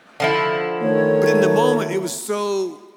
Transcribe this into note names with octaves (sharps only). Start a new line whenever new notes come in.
D3 F3 E4
D#3 A3 C#5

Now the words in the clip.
But in the moment, it was so,